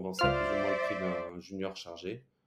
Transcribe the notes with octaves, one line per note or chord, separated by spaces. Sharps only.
C#2 F4 C5 D5 E5 F6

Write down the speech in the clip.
vend ça plus ou moins le prix d'un junior chargé,